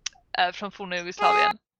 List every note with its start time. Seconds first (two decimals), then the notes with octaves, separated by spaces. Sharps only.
1.19 G#4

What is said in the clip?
äh, från forna Jugoslavien.